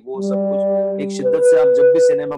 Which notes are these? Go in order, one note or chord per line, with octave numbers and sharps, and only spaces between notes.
G3
B4